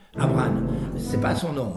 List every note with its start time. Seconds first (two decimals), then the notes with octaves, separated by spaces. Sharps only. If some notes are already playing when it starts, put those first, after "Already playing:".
0.16 C#2 C3 D#3 E3 A3
0.53 F#1
1.04 G#2 B3